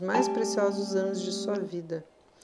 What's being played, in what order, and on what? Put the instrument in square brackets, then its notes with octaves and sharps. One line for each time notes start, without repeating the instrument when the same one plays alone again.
[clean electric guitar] G3 A3 C4 G4 G#5 A5